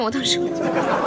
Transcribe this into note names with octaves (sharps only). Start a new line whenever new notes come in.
E2 C#3 F#3 F4
E4